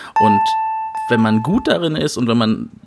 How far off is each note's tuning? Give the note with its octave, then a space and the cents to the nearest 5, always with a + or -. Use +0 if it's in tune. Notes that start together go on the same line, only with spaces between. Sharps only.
A5 +5
A5 -10